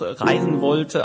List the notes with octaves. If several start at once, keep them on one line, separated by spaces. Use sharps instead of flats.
C#3 F#3 A#3 C#4 F4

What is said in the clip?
reisen wollte.